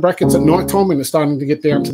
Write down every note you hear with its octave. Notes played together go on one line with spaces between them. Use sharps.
D#2 C#3 G#3 C#4
C#3 F3 A#3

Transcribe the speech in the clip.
brackets at night time, and it's starting to get down to